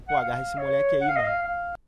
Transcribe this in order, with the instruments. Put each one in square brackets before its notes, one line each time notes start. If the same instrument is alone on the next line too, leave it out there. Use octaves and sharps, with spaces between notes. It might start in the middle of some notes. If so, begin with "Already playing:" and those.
[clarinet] F#5
F5
C#5
F#5
F5
D#5
F5
F5